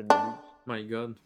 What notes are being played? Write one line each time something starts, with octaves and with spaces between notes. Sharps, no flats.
D4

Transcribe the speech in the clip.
ne m'abuse. My god.